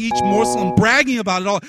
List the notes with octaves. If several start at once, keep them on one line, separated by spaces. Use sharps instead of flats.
B2 G#5